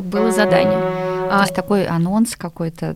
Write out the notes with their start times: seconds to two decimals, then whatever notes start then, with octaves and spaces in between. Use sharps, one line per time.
0.15 F#3
0.49 E3 C#5